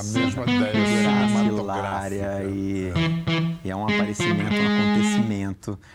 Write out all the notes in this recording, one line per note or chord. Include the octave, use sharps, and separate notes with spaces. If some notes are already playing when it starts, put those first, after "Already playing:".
C4
B3
A3
G#3
E3
E3
G#3
F3
G#3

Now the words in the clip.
A mesma ideia cinematográfica. E... É. e é um aparecimento, um acontecimento.